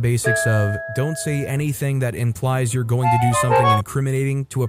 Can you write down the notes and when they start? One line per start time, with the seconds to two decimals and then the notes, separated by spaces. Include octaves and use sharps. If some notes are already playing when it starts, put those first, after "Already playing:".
0.24 A4 E5 G#6
3.02 F5 A5
3.18 F#5
3.32 D5 C6 D#6
3.48 G#4 A#4 C5 A5
3.62 C#5 F#5 C#6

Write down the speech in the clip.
basics of don't say anything that implies you're going to do something incriminating to a